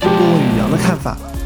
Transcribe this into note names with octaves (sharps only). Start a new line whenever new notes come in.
B2 F3 G#3 G4 D5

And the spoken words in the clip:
问问宇阳的看法。